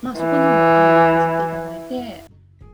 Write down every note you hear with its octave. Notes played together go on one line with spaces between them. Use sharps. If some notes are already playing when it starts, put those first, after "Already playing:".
E3